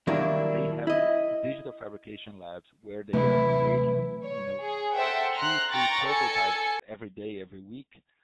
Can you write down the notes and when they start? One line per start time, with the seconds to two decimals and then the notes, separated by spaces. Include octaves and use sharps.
0.07 D#3 F#3 G3 A#3 D4 E4
0.87 E4 D#5
3.13 C3 E3 F#3 A3 C4 E4
4.24 C#5
4.62 G#4
4.94 A4 C5 E5 F#5 G5
5.34 A#5 C6 F6 F#6
5.71 G5 A#5 C#6 A6 A#6
6.03 A4 G#5 C#7